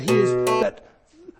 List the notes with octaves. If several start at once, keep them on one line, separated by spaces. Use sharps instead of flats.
B2
A3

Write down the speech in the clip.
he is, that